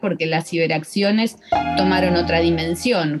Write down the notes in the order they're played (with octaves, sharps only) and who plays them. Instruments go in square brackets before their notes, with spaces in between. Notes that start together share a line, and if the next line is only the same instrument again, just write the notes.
[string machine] E2 D4 [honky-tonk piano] F5 G#5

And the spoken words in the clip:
porque las ciberacciones tomaron otra dimensión.